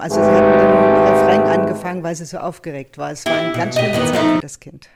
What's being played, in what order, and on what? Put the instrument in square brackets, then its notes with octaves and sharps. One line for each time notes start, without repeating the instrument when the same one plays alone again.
[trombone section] G#1 G#2 G#3 A3 G4 B4
[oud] E4 G4
B2
G4 D#5
E2 D#3 B3
F3 A3 D#4